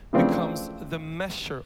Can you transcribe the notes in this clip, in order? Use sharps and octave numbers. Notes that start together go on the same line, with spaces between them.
C#3 E3 F3 A3 C4 D4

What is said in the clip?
becomes the measure